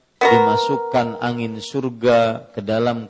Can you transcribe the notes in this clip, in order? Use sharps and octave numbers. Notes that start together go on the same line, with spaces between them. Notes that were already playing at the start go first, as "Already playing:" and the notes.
B3 F#4 A#4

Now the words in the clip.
dimasukkan angin surga ke dalam